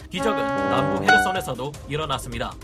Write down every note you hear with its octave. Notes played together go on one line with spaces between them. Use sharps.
C#4
G2
F#5 F#6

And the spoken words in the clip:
기적은 남부 헤르손에서도 일어났습니다.